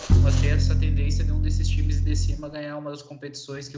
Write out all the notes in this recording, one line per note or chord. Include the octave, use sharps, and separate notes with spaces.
F1 F2